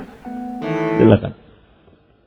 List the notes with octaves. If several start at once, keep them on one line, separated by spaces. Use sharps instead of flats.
A3 B3 F#5
A2 D#3 E3 A3 D#4 E4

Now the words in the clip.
Silakan.